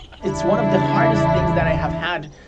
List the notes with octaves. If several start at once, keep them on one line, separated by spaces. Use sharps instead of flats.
E2 C#3 E3 D4 E4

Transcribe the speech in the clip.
it's one of the hardest things that I have had